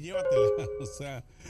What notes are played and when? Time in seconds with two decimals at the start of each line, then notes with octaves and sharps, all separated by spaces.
0.14 C#5
0.25 C5
0.36 G#4